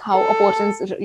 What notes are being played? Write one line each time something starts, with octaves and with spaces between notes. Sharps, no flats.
A4